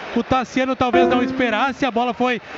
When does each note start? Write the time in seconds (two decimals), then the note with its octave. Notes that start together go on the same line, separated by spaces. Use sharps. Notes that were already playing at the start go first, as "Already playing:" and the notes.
0.93 F4
1.02 B3
1.10 C4